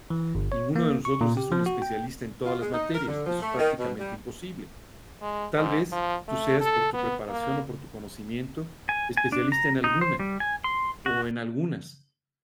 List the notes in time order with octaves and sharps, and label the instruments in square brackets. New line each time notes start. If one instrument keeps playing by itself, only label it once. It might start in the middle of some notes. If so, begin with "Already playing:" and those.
[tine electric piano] E3
G1
C#5
A#3
C#6
A#2
G4
F3
F#4
G5
[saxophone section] F4
G#3
D#4
A#4
D3
F3
A3
D#3
B2
G3
[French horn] G#3
G#2
F3
A3
A4
B3
A#3
[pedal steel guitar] G#5
G#5
D4
A#5
D#4
C5
G3
G#5
C6
F#4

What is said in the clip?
Ninguno de nosotros es un especialista en todas las materias, eso es prácticamente imposible. Tal vez tú seas por tu preparación o por tu conocimiento especialista en alguna o en algunas,